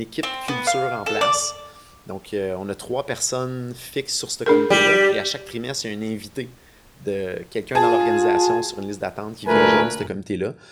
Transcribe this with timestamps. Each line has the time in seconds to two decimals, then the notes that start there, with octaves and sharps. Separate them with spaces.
0.23 C4
0.48 B3
0.67 F5
1.06 A4
1.21 D5
4.46 D4 G#4 A#4
4.70 G3
7.75 F4 G#4 A5
9.47 D2 A#2 A3 A#4 B4 G#5